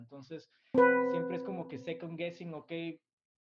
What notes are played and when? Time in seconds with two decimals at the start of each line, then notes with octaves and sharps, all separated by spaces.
0.74 C4 B4